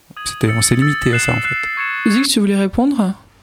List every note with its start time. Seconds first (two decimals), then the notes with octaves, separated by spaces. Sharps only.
0.17 D#6 G#6 D#7 F#7
0.48 E6 A6 C#7
0.81 E6 A6 C#7
1.13 F#6 C7 E7
1.44 F#6 C7 E7
1.77 C#6 G#6 C#7 E7
2.08 C#6 G#6 C#7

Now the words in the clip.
c'était, on s'est limité à ça en fait. Ouzix, tu voulais répondre?